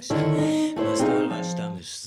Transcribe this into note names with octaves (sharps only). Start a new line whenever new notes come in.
D3 D#3 E4 C#5
D#4
A3 E4 C5 C#5
C4 D#4 G#4 E5 F5
F3